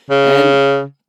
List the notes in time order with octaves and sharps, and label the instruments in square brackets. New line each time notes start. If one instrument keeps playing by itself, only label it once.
[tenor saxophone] C#3